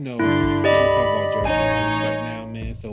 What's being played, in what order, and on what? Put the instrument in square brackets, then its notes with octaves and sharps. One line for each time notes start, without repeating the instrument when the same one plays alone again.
[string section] G2 D3 C6 [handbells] E4
[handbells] G4 D5 D#5 [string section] B5
[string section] A1 D#4 C#5 [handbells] G#5